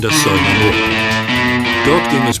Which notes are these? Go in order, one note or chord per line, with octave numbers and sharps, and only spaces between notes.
D#3
D3
C#3
A#2
A2
A2
A2
B2
A#2